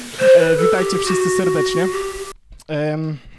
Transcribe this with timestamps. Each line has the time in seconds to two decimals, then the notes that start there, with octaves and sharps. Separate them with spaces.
0.19 C5
0.38 B4
0.58 A4
0.77 G4
1.06 F#4
1.92 G4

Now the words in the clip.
E, witajcie wszyscy serdecznie. Em,